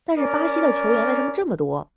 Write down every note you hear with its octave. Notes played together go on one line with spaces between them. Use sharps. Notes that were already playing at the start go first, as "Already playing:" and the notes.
C#4 A#4 D5